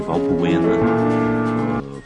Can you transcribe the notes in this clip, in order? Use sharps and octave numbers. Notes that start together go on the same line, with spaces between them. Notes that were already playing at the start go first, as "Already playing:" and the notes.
Already playing: G#3
C#3
C#3
E3
A3
A#2
D4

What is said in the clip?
Valbuena uh,